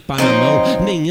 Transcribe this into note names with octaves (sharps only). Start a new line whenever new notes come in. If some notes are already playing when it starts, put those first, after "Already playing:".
F3 F#3 C4 D#4